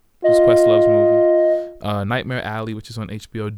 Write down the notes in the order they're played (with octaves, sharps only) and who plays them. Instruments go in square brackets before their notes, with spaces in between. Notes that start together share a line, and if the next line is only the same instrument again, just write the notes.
[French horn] F4 [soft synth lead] D#5